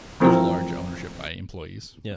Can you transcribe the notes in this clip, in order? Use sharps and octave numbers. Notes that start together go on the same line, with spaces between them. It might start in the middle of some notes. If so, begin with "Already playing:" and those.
E3 F3 A3 C4 A#4